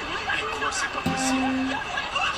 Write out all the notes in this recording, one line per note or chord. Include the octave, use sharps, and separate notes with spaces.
C4